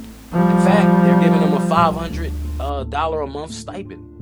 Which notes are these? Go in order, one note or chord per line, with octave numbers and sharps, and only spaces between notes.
F3 G3